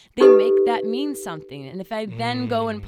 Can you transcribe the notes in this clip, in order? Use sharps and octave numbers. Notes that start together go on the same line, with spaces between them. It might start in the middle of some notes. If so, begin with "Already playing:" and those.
D#4 G4 A4 B4 D#5